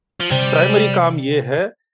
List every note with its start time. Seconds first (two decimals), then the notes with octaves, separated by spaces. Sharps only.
0.20 F3
0.30 C3 G3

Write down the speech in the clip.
प्राइमरी काम ये है